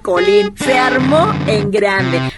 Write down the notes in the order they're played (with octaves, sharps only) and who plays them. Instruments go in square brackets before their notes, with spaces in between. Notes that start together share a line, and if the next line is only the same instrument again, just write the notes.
[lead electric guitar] G#4
D4 G#4
F#2 D3
C3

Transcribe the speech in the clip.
Colín. Se armó en grande.